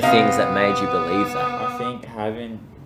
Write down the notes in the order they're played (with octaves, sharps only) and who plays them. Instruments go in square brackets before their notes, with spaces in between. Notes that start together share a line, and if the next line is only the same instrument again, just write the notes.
[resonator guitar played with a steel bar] C3 D#5 F5 [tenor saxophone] B3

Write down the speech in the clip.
things that made you believe that I think having